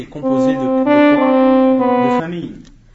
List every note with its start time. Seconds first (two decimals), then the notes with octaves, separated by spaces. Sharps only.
0.23 C4
0.54 C4
0.86 D4
1.17 C4
1.80 B3